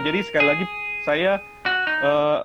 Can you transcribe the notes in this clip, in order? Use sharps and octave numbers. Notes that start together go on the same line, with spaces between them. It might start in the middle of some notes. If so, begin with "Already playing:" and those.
Already playing: A#4
G#4
F#4
D#4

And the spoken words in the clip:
jadi sekali lagi saya eh,